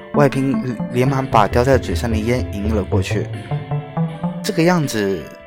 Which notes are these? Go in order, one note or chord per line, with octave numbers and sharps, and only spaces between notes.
A3
A3
F3
D3
C3
E2
F2
E2
F2
F2
E2
G2
A2
D3
D3
E3
F3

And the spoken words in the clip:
外宾连忙把叼在嘴上的烟迎了过去，这个样子